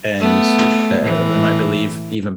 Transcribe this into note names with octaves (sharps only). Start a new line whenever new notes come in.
A3 B3
A2 E3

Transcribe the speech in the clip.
and uh, they might believe even